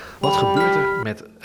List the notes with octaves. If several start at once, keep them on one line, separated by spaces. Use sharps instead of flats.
G3 B5
F6 B6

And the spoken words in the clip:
Wat gebeurt er met